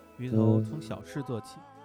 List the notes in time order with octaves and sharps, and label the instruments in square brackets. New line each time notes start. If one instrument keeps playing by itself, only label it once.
[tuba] A2